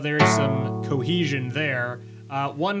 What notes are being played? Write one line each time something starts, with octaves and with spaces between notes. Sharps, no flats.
A2 F#3 A3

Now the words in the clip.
there is some cohesion there. Uh, one